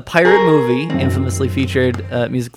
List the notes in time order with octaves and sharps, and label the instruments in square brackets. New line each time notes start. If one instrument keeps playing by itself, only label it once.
[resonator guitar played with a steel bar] G#4 A#4 [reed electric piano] G#5 C#6
[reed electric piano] F#2 D#3 [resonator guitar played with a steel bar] C4